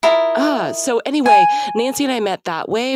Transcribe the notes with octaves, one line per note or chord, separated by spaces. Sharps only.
E4 F4 A#4 D#5
G#5